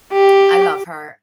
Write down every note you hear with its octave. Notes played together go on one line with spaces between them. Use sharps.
G4